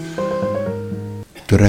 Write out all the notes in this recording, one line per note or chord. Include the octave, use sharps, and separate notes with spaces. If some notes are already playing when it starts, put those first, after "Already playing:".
Already playing: E3
G3 C5
C5
G#2 C5
C#5
G#2 A#4
G#2